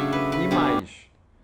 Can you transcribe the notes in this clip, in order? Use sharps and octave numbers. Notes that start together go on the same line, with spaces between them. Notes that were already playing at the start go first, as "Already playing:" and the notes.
Already playing: C#3 F#3 A3 D4 E5
B4
B4
B2 G3 C#4 D4